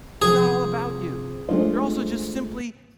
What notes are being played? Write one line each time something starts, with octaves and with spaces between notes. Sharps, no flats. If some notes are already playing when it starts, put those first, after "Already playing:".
C3 F3 G#4 C5
G#3 A3 D4 F4 C5